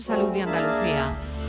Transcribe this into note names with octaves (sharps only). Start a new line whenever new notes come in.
F3 G3 A3 C4 C#4 F#4
G#3
A#3 D4 G#4 A#4 E5 A5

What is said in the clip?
salud de Andalucía.